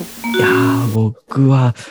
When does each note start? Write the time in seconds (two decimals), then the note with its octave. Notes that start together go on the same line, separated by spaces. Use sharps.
0.24 A#3
0.34 F#4
0.44 C#4